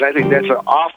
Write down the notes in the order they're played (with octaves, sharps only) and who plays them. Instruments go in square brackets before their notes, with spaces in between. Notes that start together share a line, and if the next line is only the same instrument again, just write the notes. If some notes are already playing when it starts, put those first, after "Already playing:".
[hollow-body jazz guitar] D3 F3 A#3 D4 G4 [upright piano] G3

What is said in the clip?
I think that's an off.